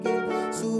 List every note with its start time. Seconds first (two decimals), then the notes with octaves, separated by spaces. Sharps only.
0.05 F#4 A#4
0.30 F#4 A4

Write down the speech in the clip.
que su